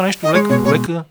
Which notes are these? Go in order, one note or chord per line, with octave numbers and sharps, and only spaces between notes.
D#5
G#3 C#5
B2 C#5
G#3 C#5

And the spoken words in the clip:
нещо лека по лека